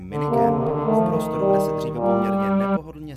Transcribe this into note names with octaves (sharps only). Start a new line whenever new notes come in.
D3
C3 A#3
D3
C3
D#3
D3
D#3 A3
F3
D#3
G3
A#2 G3